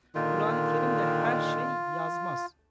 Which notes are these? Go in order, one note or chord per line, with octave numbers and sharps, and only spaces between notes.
A#2 D3 D#3 F4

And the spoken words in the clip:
Kur'an-ı Kerim'de her şey yazmaz.